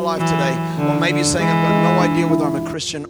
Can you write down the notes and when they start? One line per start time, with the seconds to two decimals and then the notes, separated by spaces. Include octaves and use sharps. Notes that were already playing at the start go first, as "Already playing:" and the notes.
Already playing: F#3
0.17 E3
0.78 D3
1.08 D3
1.39 E3 G#3
1.69 G#3
2.00 D4
2.30 E4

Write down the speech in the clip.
life today. Or maybe you're saying, I've got no idea whether I'm a Christian